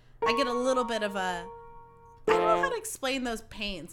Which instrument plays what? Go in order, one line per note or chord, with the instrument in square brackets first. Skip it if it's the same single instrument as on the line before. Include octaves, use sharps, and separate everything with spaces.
[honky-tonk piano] A#4 C#6
[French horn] F3 [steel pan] A4 A#4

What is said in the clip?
I get a little bit of a. I don't know how to explain those pains.